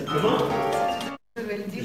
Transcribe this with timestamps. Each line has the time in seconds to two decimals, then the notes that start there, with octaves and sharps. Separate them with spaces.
0.07 F1 D3 D#6 E6 G7
0.23 C#2 C3
0.50 G4 A4 A#4 C#5 F5
0.72 F4 D5 F5
0.88 F7
1.02 C#4